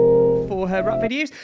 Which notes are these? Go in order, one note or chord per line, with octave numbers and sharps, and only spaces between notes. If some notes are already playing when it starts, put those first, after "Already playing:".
Already playing: C3 F3 G#3 C4 A#4
C3 F3 A3 D4 E5